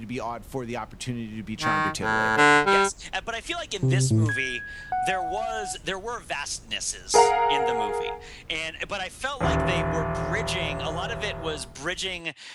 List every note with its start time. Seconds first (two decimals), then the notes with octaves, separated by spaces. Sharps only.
1.62 D#3
2.00 A2
2.37 D3
2.66 G3
3.83 C3
4.11 A2
4.29 G#6
4.92 F#5
7.14 G#4 A#4 F5 F#5 A#5
9.41 D#1 A1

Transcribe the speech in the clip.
to be awed for the opportunity to be charmed or titillated. Yes, Uh, but I feel like in this movie there was there were vastnesses in the movie, and but I felt like they were bridging. A lot of it was bridging